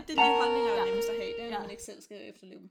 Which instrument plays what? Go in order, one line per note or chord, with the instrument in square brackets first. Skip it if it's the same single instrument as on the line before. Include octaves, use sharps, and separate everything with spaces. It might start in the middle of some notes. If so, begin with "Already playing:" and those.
[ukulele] C#4 F#5 A5 [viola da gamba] A#4 [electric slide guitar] A#5